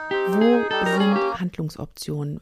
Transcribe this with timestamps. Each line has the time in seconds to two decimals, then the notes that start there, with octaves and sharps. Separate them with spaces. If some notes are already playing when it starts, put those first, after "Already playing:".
Already playing: D#4
0.11 C4 G4
0.31 D#4
0.41 G#4
0.52 D#4
0.71 G3 A4
0.86 A#4
0.91 C#4
1.00 G#4
1.11 A#3
1.16 G4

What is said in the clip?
wo sind Handlungsoptionen?